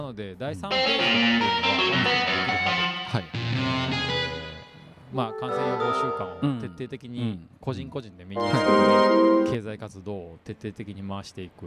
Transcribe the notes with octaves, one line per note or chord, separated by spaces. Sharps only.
C4
C#4
A#2
A#2
A#4
C4
F#3
F#2
B3
F#2
F#5
F3
A#2
C3
G#4
B4
G4
A4
G3 B3 E6
C3 A#4 D#6
A#2 D#4 A#4 C6
G3 G#3 B3 C5
E4